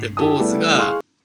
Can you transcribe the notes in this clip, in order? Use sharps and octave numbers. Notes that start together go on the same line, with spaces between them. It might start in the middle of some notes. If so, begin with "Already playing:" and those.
E4 G4 G#4 A5 D#6
G3 A3 B3 E4
G#4 F5 C6 C#6 F6 F#6